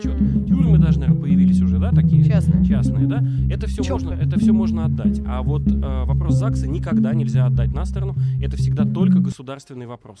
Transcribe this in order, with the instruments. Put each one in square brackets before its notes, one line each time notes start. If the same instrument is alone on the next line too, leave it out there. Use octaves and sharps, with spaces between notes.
[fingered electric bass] C#2 C4
G#3
C#3
G#3
C#2 F#3
E3
C#2 D#3
F#3
C#3 E3
C#3 E3
E1 F#3
E2
E1
E1 D#3
E3
C3 D#3
E2 E3
E3
C2 F#3
C3 G#3
C4
C3
C#4
C3
C2
C2
E1 C4
E1
C#3
G#3
E1 A3
E1
C#3
C#2 G#3
C#2
C#3
C#2 G#3
C#2
C#3
C3 C4
C2
C3
C3 A3
C3
C3
C2
C2
C3
C3
C2
C3
C3 G#3
C3 F#3